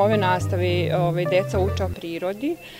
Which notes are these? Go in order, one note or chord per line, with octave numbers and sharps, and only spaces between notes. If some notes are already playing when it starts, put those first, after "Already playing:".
Already playing: A2
D#3 D#5
G2
D#3
D#3
C3 D5
D5
F2 A#4
D5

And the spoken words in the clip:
ove nastave ovaj, deca uče o prirodi,